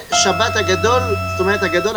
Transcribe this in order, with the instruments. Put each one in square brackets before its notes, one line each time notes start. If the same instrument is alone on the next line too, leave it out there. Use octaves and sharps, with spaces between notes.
[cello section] F#2 [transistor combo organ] E5 E6 [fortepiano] F5